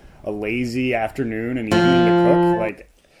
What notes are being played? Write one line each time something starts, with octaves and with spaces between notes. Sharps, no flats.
F3